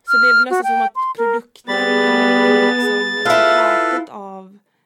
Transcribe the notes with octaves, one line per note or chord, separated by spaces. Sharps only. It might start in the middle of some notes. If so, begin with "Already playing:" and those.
F6
F#4
G5
C6
A#4
G3 B3 G#4 B5 A6
E4 F4 A4 B4 F5